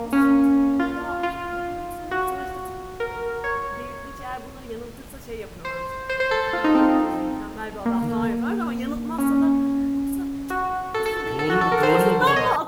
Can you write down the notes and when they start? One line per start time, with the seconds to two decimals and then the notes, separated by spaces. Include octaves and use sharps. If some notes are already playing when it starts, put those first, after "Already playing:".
Already playing: A#3
0.13 C#4
0.79 F4
1.23 F4
2.11 F#4
3.00 A#4
3.44 C#5
5.65 C5
6.10 C5
6.20 C5
6.31 A4
6.53 F4
6.64 D#4
6.75 C4
7.85 A#3
9.18 C#4
10.50 F#4
10.94 A4
11.06 A4
11.39 A4
11.50 F#4
11.61 A4
11.72 A#4
11.83 C5
12.27 C#5
12.36 D#5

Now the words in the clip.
Nasıl ya bu bölümün sonu sonra işte David Lynch eğer bunları yanıltırsa şey yapıyorlarmış. Ah yine yanılttı bizi mükemmel bir adam falan yapıyorlar ama yanıltmazsa da yoksa puzzle değil Doğru mi? mu- Bu doğru mu kafasından mı bulamadım?